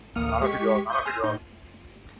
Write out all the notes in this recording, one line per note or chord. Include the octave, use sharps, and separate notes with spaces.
A1 D2 A#3 D#6 F6 C#7
G#3 G4 C#6 B6
C#6 D#6 G6
G#5 C6 E6 F6 A#6 D#7
A2 D#4 G6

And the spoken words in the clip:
Maravilhoso. Maravilhoso.